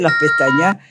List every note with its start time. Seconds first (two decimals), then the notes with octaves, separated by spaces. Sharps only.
0.08 F6 A#6
0.28 F6
0.47 B5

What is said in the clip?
las pestañas